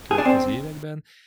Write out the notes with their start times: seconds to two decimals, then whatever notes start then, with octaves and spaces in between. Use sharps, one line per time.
0.11 G#4
0.18 D4
0.25 C4